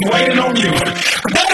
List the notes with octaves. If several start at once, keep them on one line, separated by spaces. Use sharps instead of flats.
F3 C5 F5
C4
F3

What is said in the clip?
waiting on you. That